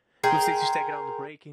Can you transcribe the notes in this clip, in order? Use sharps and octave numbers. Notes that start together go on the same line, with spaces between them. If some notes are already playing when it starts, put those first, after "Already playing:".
G#4 A#4 C5 G5